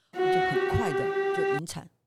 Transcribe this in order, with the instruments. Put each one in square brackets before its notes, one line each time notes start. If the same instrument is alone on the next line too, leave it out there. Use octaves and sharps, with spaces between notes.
[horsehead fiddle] F#4
G4